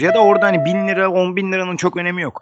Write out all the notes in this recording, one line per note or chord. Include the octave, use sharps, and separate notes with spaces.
E5